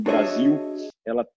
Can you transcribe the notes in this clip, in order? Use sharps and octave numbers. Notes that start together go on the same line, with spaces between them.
D4 F#4 G#4 C#5 D#5 E5